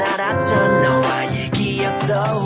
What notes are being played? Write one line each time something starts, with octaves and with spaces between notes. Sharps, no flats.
C#3 F3 G#3 C5